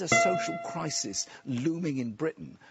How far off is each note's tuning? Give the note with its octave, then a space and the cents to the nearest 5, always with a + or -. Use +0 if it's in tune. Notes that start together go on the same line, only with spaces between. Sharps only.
F5 -40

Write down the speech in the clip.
a social crisis looming in Britain